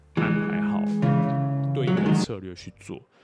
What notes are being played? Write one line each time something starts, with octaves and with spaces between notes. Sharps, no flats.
E3 G#3
C#3 E3
F#3
G#3
D#3 F#3